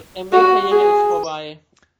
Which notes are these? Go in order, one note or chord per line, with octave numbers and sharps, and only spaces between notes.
F#4
G#4